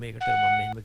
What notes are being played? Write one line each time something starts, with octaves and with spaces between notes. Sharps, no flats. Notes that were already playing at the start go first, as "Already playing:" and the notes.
F#5